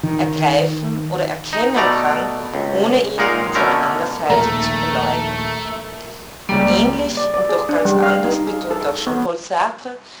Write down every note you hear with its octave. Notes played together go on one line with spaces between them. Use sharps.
D#3
D#4
B2 A3 D5 A#5
C#2
A#2 G#3 D#4 A#4 F5 F#5
B2 D3 A3 C#4 A#4
A#1 D#2 D#3 A3 A#4 A#5
C#2 G3 A#3
D5
D5
G#4
D4
G3
F5
D#4
G#4
A4
B3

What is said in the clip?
ergreifen oder erkennen kann, ohne ihn in seiner Andersheit zu verleugnen. Ähnlich und doch ganz anders betont auch Jean-Paul Sartre